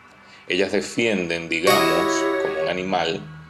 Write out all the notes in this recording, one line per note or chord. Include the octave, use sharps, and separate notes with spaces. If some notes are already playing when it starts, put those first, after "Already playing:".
E4 F#4 G4 C#5 D#5